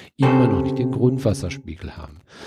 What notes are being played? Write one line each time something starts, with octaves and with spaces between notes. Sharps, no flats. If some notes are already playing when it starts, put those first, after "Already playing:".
C#3 C4 G4 A4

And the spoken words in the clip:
immer noch nicht den Grundwasserspiegel haben.